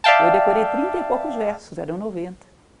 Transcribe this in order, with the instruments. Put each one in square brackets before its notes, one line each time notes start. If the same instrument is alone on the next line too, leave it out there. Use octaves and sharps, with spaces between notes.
[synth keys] D5 E5 F5 G5 A5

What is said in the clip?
Eu decorei trinta e poucos versos, eram 90,